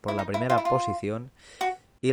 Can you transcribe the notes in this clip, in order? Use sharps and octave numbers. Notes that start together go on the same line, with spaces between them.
E4
D#4
E4
F4
E4
F4
F#4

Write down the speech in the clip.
por la primera posición. Y